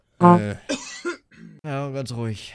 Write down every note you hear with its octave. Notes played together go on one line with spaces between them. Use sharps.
F3